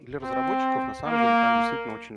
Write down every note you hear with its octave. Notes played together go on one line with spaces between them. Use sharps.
C4
A#3